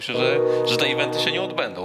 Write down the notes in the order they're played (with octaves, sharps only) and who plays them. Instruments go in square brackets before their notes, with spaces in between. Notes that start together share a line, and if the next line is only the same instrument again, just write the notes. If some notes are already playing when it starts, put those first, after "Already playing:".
[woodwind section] B2 D#3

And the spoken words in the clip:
się, że, że te eventy się nie odbędą.